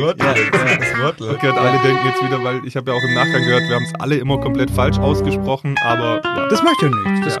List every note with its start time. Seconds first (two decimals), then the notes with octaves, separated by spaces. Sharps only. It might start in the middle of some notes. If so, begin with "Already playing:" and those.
0.20 G#2 D#3 G3 G#3
0.35 C#4 D4 A4 C#5
0.53 D#3 F3 F#3 C4 D4
0.65 A#3 C4 D#4 E4 G4 B4
0.81 B1 F4 G#4 E5
0.94 A#3
1.37 F#4
2.89 E3 A6 B6
4.26 A#1 C#4
4.69 C2 G2 G3
5.77 G#5
5.90 E4
6.02 D#4
6.25 F4
6.38 C#4
6.55 E4
6.67 C6
6.79 G4
6.93 D#6
7.06 G3
7.22 G4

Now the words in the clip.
Rotelig, Ja, ja. das Rotelig. Okay, und alle denken jetzt wieder, weil ich habe ja auch im Nachgang gehört, wir haben es alle immer komplett falsch ausgesprochen, aber ja. Das macht ja nichts. Das Ja.